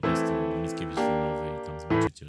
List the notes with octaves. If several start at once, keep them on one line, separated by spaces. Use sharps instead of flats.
E3 A3 C4 E4 A4
A#3 D4 G4
A2 E3 A3